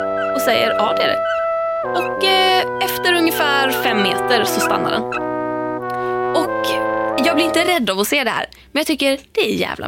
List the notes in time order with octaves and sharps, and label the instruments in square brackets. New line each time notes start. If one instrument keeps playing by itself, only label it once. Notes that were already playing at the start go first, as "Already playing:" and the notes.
Already playing: [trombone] G2 [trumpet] E5
[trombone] G2 [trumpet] E5
[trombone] B2 [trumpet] C5
[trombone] G2
[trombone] B2 [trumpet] B4
[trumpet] A4
G4
E4
[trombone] B2 [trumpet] D#4
[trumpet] F#4
[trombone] A2 [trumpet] C5
[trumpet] D#5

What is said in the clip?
och säger ja det är det. Och eh, efter ungefär fem meter så stannar den. Och jag blir inte rädd av att se det här, men jag tycker det är jävla